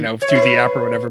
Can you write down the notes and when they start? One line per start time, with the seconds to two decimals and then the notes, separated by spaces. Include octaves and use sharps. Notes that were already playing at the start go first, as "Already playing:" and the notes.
0.22 C#5
0.28 E5
0.35 E4
0.42 B4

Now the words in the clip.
Mhm. know, through the app or whatever.